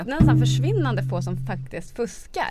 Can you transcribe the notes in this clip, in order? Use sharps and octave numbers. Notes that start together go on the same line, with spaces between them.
C3 D#4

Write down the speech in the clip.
otroligt, nästan försvinnande få som faktiskt fuskar.